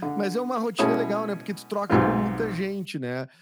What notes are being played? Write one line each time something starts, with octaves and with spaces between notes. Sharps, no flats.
D3
B2 G#3 C#4 E4 A4 D#6
B1 G#2 F#3 G3 C4 F4